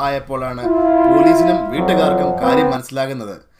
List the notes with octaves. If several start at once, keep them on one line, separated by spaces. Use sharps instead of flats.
E4 F4
F2 F3 F#3
B3 C4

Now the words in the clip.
ആയപ്പോഴാണ് പോലീസിനും വീട്ടുകാർക്കും കാര്യം മനസ്സിലാകുന്നത്.